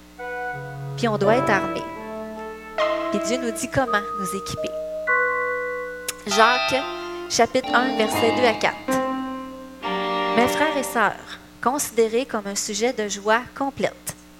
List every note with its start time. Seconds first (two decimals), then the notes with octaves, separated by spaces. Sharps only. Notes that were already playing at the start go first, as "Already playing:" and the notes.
0.18 B4 F#5
0.53 C#3
1.24 G1 E4 D5
1.96 A3
2.36 A4
2.78 E4 D#5 C6 E6
3.84 A#4 D#6
4.57 D#5
5.07 B4 C6 C#6 F#6 B6
6.31 E5 G5 A5 D#6 F6
6.82 F4
7.64 A3 A#3 C4 D4 G5
8.12 G#2 D#4 F4 G#5 B5 C7
8.88 C4
9.82 F#3 G3 A#3 D4